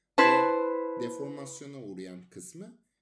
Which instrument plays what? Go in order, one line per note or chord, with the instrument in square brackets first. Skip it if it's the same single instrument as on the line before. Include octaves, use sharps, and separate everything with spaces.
[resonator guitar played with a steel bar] E4 B4 C5 A5